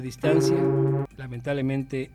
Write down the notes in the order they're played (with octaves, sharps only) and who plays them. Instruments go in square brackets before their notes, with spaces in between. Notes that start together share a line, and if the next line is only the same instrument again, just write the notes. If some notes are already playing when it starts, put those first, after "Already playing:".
[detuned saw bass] C#3 [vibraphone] E4 G4